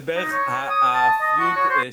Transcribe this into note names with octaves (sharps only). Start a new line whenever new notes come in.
D#4
C#5
D#6
A5
D#5
F#4
C#5
C5